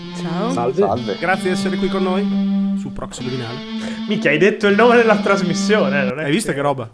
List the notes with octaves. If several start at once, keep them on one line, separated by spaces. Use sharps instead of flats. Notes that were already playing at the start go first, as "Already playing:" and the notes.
Already playing: F3
A3
G3
A3
G3
A3
G3
A3
G3
G3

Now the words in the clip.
Ciao. Salve. Salve. Grazie di essere qui con noi su Proxy Luminale. Mica hai detto il nome della trasmissione, non è Hai visto che roba?